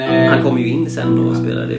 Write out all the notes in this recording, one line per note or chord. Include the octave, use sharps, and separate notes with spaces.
B2 F#3 B3 E4
B2 F#3 B3 E4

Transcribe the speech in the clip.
Eh, Han kom ju in sen och spelade det